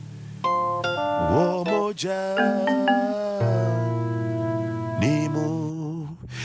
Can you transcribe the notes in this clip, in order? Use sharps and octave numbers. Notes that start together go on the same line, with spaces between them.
F3 C6
F3 F5
D4
E3 E5 A5
G#3 B3 A4
C4
B3
A#2 E4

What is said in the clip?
umoja ni Mungu.